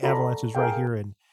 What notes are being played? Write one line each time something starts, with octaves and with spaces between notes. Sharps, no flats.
F#4 A4 D5 D#5 A#5 B5
G#4 A#4 F5 G5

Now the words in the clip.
avalanches right here in,